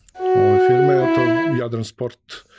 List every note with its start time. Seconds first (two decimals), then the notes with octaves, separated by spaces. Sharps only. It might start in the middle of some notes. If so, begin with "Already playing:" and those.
0.19 F#4
1.01 E4